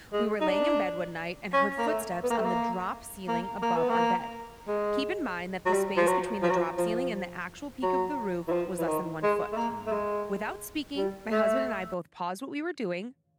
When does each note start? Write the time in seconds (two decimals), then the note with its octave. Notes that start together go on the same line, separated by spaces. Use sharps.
0.13 G#3
0.41 D#4
0.48 D4
1.53 C#4
1.78 A#3
1.88 A3
2.23 B3
2.30 A#3
2.38 A3
2.45 A#3
3.28 A#3
3.62 A#3
3.76 B3
3.89 A#3
4.67 G#3
5.66 F#3
5.73 G3
5.97 F3
6.07 F#3
6.42 F3
6.50 F#3
6.56 F3
6.78 F3
7.82 F#3
8.47 E3
8.52 F3
8.78 E3
8.87 D#3
9.23 G#3
9.52 A3
9.57 A#3
9.86 A3
9.92 G#3
10.97 G3
11.32 A3